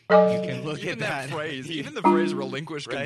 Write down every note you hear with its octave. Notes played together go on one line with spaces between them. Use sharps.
F#3 A4 D#5 G#5 D6
G3 D4 F4